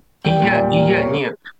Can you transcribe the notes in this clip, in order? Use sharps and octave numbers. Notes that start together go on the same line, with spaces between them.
G3 G5
A#2
G3
A#3
C#4